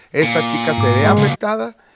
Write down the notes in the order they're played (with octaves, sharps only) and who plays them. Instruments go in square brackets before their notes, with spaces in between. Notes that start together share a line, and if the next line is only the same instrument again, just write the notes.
[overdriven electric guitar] A#2
[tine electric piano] G#2 D6
[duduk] G#3
[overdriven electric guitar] B1 A#2 [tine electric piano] C#3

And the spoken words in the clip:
esta chica se ve afectada